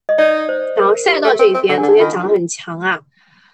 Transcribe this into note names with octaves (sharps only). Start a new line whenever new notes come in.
D#5
D#4 D5
C5
A#4
G4
A3
C4
C4
D3
D4
D3
D#4
D#3 F4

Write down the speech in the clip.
然后赛道这一边，昨天涨得很强啊，